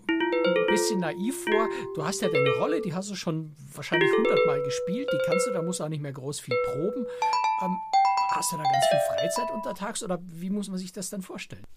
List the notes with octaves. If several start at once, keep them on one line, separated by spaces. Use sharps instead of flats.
E4
F4
B4
C5
A4
F4
F4
G4
A4
B4
A4
F4
G4
A4
B4
B4
C5
C5
B4
B4
A5
B5
A5
G5
B5
B5
B5
G5
F5
E5
D5
E5
B5